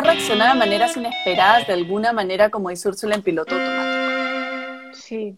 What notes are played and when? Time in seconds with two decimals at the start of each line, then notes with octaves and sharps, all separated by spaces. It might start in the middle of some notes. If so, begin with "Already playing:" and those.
0.05 C#4 G4
0.30 B3
0.49 E4
1.12 F#5
1.35 C#5 F5
3.48 C4 F5